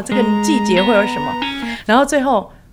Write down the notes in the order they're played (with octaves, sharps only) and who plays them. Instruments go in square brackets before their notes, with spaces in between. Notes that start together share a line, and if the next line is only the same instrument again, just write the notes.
[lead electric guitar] G#3 [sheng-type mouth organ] A#5
[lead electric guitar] B3
[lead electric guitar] C#4 [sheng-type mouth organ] G#5
[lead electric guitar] A#3